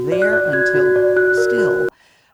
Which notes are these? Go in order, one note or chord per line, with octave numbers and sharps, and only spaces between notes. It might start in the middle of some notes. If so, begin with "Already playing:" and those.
Already playing: F#4
D5
F#6
D5
F#4 G#6
F#4
D5
F#4 F#6
A#4
F#4